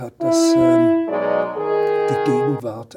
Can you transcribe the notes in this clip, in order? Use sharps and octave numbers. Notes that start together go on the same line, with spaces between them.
E4
B2 F#3 G#3 D#4 D5
D#3 G#4